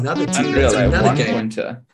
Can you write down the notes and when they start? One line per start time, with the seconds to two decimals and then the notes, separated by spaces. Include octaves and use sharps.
0.15 D4
0.28 F#3
0.43 F#4
0.58 D#2
0.70 G#4
0.85 C#2
1.01 C3
1.15 D3
1.27 A#3